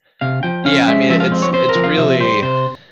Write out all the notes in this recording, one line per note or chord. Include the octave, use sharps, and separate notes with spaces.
C3 F5
F3 G5
C#4 F5
G#3 E5
F3 E5
F5
C4
C#5
C4 C5
A#4
F3
F5
C3 E5
G3 C5
C3 C5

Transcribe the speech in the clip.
yeah i mean it's it's really